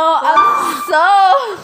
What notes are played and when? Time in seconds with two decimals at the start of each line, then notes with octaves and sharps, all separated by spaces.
0.36 D6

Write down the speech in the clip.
I'm Wow. so